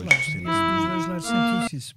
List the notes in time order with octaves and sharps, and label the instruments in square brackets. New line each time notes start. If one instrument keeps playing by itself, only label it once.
[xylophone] C#7
[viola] E4
A#3 F5